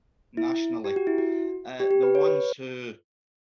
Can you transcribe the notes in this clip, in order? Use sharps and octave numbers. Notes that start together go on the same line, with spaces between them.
E4
G4
F#4
E4
F#4
G4
G4
B4
C#5
B4